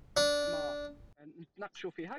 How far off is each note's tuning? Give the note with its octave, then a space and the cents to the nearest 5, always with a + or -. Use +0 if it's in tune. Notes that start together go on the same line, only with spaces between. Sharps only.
D4 -10